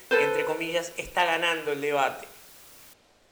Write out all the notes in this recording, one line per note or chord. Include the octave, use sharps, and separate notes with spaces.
A4 B4 C5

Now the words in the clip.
entre comillas, está ganando el debate.